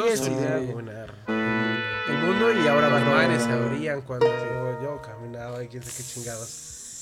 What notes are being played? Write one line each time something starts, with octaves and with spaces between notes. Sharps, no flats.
C3
A2 A4 B4
A#2
A#4 D#5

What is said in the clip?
calles solía y gobernar el mundo. el mundo y ahora Los barro mares se abrían cuando Así. yo caminaba y quién sabe qué chingados.